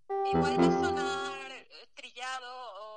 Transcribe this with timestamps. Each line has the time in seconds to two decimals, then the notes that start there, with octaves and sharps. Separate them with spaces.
0.10 G4
0.34 E2
0.58 F2